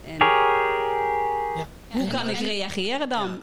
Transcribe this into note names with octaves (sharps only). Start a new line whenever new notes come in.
G4 G#4 A#4 C#5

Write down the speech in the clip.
En ja. hoe kan ik reageren dan?